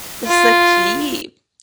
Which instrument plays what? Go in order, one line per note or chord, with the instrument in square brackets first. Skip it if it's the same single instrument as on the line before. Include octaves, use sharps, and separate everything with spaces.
[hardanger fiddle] F4